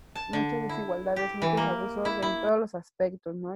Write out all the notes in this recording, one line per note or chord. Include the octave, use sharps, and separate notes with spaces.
A5
D3
E4
G4
E3
A#3
E4
E4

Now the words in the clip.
muchas desigualdades, muchos abusos en todos los aspectos, ¿no?